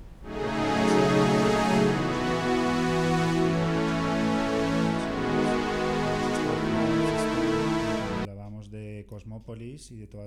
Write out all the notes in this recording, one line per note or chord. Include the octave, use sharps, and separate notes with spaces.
C#3 F#3 A3 D#4 G#4
E3 B3 F#4
E3 A3 C#4
D#3 G#3 B3 F#4
D#3 A3 E4
B2 F#3 B3